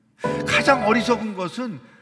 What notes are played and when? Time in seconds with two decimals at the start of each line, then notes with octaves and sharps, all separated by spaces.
0.24 E1 D2 D3 B4
0.52 D5
0.67 F#5
0.82 E5